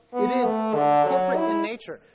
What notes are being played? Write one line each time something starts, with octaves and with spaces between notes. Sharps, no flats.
B3
A3
D3
F#3
E4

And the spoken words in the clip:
It is corporate in nature.